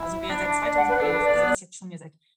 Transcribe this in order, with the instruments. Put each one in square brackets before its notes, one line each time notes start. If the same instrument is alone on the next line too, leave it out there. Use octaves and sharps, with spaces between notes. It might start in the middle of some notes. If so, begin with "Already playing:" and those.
Already playing: [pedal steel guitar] E4
D4
[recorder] D5
F#5
B4
[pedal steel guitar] D4 [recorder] A4
[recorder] B4
D5
[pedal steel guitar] B3